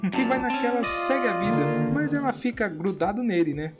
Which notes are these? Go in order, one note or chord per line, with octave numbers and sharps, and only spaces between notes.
F#2 A#2 A5
C4 C#4
F4 D5 D#5
D3 D#3 A#3